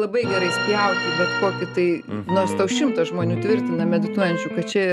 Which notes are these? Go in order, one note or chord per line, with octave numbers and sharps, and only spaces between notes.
B1 B2 G3 A#4 F6
A#5
A#4
B3
A4
A#2
F4
B3
G#3
A4
C5
A3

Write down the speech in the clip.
labai gerai spjauti į bet kokį tai nors tau šimtas žmonių tvirtina medituojančių kad čia